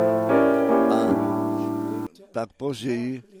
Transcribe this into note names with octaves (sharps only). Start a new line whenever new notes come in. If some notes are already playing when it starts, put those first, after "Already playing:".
Already playing: A2 F3 A3
C#4 E4 G4 A#4 D5
A#3 C#4 E4 G4
A2 G3 D4